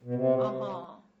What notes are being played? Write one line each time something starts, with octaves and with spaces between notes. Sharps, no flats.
B2
C3